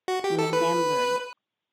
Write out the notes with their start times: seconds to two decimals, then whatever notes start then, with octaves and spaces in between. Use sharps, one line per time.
0.08 F#4
0.24 G4
0.39 A4
0.53 B4